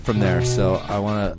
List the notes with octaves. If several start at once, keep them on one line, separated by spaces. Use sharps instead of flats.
B2